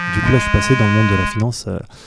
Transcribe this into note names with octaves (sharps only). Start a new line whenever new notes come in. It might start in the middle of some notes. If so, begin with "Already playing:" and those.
Already playing: F3
G#3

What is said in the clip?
du coup, là, je suis passé dans le monde de la finance euh,